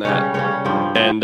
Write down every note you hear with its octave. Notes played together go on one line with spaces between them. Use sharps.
C#3 G3 C#4 C#5
C#3 G3 C#4 C#5
G2 F3 C4
F3 C4 E5